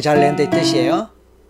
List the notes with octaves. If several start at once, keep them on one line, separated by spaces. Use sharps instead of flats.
F#3 F4
C#3 E4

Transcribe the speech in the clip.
잘 낸다 이 뜻이에요?